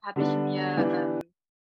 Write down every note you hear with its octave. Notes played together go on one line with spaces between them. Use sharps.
D3 G3 B3 D4
E3 B3 D4 G4